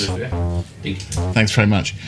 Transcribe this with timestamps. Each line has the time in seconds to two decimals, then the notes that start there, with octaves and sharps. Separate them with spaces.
0.08 F#2
0.32 F2
1.17 F2
1.25 F#2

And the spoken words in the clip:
is preferred. Thank you. Thanks very much.